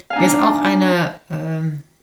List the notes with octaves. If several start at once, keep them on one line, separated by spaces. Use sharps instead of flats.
D4 D#4 F5 G#5